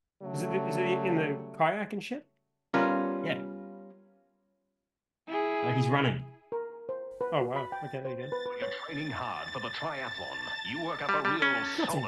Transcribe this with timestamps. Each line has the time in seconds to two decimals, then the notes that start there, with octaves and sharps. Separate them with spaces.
0.23 C#3 F#3 G3 A3
2.74 G3 B3 C#4 F4 A#4
5.28 E4 G#4
6.52 A#4
6.89 C5
7.21 B4
7.41 F#4
7.56 B5
7.72 G5
8.05 C5
8.32 B4
8.46 B4
8.62 C#5
11.09 G3
11.25 G3
11.42 C#4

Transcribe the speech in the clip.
Is it is it in the kayak and shit? Yeah. Uh, he's running. Oh wow. Okay, there you go. When you're training hard for the triathlon, you work up a real Got solo.